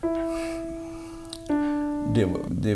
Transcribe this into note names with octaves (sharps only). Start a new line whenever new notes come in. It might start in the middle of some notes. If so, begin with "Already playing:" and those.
E4
D4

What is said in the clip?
Det, det